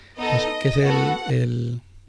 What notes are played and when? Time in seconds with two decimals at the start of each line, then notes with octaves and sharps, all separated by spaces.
0.17 B3 D#4 A4 D#5
0.83 B3 F#4 A4 F#5